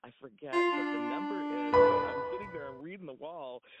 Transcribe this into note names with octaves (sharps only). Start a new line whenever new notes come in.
F4
D4
B4 B5